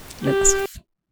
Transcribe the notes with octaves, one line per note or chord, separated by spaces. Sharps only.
G4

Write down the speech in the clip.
للأسف.